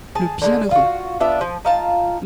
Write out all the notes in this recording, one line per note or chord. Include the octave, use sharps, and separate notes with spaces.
G#4 A5
D3 G3 G#3
F4 F#4
B3 D4 F4 E5
F3
D#4 F4 A5